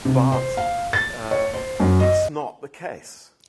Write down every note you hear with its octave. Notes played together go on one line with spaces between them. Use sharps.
C3
C5
F5
A6
C#5
C5
F#2
D#5